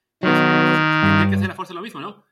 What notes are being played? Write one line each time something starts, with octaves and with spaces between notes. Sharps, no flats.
D#3 F#3 B3
G2